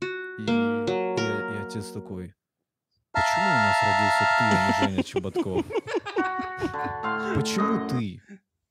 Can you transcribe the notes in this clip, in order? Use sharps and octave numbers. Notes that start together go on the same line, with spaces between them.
F#4
A#3
F#3
A#4
E5 F5 A5 A#5 F6
F#4
D3
A2 F5 C6
F#2 D#5